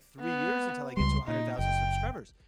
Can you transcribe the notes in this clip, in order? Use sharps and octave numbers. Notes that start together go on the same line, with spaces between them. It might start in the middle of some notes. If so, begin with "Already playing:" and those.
B3
C#2 G3 C6
A#2 D#4
F#1 G5